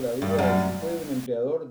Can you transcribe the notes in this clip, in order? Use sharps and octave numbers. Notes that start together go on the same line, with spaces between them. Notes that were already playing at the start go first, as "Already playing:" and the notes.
G2
F#2